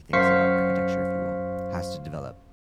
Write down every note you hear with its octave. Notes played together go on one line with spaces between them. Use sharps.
F#2 C5 F5 C#6 B6 C#7